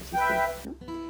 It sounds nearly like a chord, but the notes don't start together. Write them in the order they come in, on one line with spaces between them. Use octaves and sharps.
G5 B4 E5